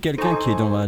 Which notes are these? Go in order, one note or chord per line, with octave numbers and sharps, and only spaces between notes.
D#4 A4 C5 G#5 C#6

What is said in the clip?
quelqu'un qui est dans la,